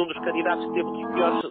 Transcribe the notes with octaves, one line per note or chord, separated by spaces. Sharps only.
A2 E3 G#3 A3 B3
A2 E3 G#3
A#3
A2 E3 G#3 A3 B3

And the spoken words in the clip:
um dos candidatos que teve dos piores,